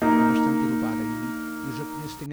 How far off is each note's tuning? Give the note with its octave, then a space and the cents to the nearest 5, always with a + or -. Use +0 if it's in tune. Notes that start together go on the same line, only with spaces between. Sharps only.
A#3 -10 D#4 +0